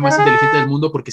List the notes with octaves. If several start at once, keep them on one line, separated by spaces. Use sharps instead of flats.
C#4
D#4
G#4
A4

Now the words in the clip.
más inteligente del mundo porque